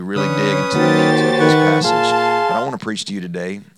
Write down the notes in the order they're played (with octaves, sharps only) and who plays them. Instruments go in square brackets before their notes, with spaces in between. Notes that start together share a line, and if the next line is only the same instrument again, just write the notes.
[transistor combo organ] D3 [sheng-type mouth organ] C#4 B4 D#6 [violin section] C#5
[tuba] D#3 [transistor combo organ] A#3 F#4 C#5 [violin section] G4 C5 A6
[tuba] D#3 [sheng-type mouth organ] B4 F#5 C#6
[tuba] A#2 [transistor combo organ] G#4 [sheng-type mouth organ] F5 C6 [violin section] A5